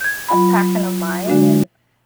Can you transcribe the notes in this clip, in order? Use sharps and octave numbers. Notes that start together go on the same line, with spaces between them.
G6 G#6
F#3 F4 B5
D3 G#3 D4 F#4